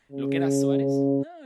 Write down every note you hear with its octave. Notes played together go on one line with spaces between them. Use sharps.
C#3
C#3